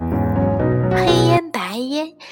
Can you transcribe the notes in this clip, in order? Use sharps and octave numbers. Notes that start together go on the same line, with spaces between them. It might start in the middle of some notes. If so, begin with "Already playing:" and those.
Already playing: E2
G#2 C#4
F#3 C#4
B2 D#4
F#3
F#4
B2 G#4